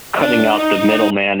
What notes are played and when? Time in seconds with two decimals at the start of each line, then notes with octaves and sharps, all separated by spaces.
0.19 D4
0.55 D#4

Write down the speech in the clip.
cutting out the middleman